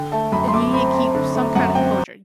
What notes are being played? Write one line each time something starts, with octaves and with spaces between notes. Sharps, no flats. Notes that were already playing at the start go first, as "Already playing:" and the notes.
Already playing: D3 G5
A3 A5
F#2 B5
C6
A3 D6
C4 B5
C4
D3
A3
F#2 F#5
C4 G5